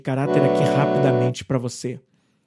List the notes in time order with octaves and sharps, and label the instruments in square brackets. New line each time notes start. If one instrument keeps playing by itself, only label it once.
[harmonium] B2 F#3 A3 D4 F#4 B4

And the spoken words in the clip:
caráter aqui rapidamente para você.